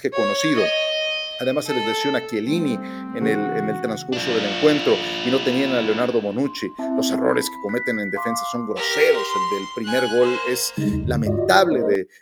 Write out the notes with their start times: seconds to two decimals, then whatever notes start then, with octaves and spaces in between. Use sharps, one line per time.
0.13 C#5
0.56 D#5
1.66 A4
2.47 G3 A3 C4
3.21 C#3 E3 A#3 C#4 F#4 G#4
4.12 D4 F4
6.46 C6
6.79 C4 E4 E5 A5
7.29 B5
7.69 F#6 B6
8.16 F5 A5 C6 D6
8.76 G4 A#4
9.16 C6
9.84 G#5 F#6
10.19 A#3 C5
10.77 C#3 G3 G#3 D#4
10.93 D#2
11.04 G#2 D3
11.26 F4 F#4 D5 D#5
11.50 F4 C#5
11.72 A#3 A#4 C5 D#5